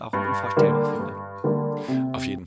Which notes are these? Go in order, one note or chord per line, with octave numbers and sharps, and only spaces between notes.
G2
D3 G3 A#3
G2
D3 G3 A#3
C3